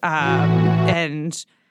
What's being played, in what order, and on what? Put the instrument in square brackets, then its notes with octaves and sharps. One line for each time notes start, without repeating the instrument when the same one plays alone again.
[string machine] A2 E3 F#4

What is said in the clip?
Um, and